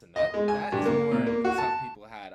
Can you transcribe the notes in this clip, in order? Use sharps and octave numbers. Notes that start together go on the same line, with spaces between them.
D#5
G#3
G#5
G2
A#3
A#2
A#3
F#4
A5